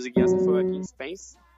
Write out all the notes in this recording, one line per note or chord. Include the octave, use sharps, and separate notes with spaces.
F#3